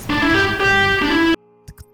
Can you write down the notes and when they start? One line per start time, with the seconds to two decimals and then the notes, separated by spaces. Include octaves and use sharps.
0.10 D4
0.22 E4
0.34 G4
0.60 G4
1.02 D4
1.10 E4